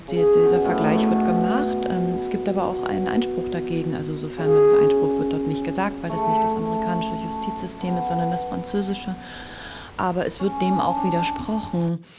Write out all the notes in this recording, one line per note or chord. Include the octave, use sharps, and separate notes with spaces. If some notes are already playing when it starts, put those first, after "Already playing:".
C#3
B2
A2
A2
B2
B2
C#3
A3
B3
C#4
D4
D4